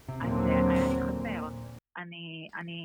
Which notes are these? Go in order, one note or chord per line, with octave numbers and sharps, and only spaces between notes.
C3
D#2 A#2 D3 F#3 C4